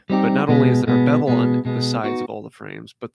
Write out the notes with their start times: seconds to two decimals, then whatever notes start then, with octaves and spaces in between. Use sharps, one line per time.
0.10 G3 C4 D#4 G4
0.48 B2 G#3 B3
0.87 B2 G#3 B3
1.27 B2 G#3 B3
1.65 B2 G#3 B3
2.04 B3 D#4 F#4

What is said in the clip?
But not only is there a bevel on the sides of all the frames, but